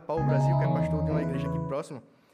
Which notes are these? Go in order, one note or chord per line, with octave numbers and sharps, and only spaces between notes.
C#2 B2 G#4
D#4
D#4
E4
E2 D#3 C#4
D#4
D#4
E2 C#3 E3 E4
B4
C#5
B4